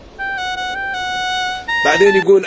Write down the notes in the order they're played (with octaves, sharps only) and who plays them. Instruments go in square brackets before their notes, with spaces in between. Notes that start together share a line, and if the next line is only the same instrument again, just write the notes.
[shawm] G5
F#5
F#5
G5
F#5
A#5
A5